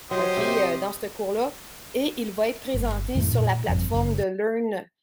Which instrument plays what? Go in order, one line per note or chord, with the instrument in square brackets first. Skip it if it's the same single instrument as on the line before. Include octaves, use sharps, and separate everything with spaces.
[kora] F#3 [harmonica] G4 C5 D#5
[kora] C3
[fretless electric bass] G1
F2 A2 D#3 A3
A#2
G1 F2 F3
F#1 C#3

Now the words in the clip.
OK, euh, dans ce cours-là. Et il va être présenté sur la plateforme de Learn